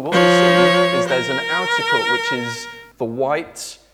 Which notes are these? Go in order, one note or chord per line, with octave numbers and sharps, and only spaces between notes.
F3 C#5
A#4